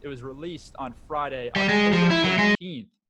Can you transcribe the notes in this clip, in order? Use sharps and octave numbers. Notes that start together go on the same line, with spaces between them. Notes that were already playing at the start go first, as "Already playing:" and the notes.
G3
G#3
F3
E4
F#3
G#3